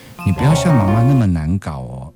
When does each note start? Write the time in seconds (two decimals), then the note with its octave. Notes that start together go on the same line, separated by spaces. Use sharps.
0.19 F3 D#7 E7
0.36 D#2 D3 D#3
0.50 C3 C#4 D7
0.69 D#3 A#3 D#4
0.88 B1 F4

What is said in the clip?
你不要像妈妈那么难搞哦。